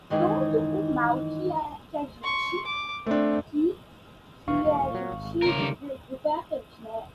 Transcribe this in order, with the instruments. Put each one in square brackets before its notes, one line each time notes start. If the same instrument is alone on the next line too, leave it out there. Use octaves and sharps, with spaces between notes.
[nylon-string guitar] F#2 D#3 E3 G#3 D#4 G#4
[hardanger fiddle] C6 C#6
D6
[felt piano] A3 D4 [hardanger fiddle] C4
[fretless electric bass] D#1 B1 E3 [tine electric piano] F5 C#6
[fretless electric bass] E1 D#2 A2
A#2 F#3
G#1
[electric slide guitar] C#3 A#4
[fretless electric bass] D#3 G3 A3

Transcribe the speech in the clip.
todo o mal que, é, que a gente que, que a gente vive pela frente, né?